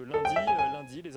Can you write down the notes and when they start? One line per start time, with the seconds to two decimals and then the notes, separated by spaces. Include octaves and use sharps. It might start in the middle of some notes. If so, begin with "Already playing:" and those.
0.14 A4
0.25 G5
0.36 E5
0.47 G#5
0.59 G#5